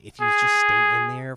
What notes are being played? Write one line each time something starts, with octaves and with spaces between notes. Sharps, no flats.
G#4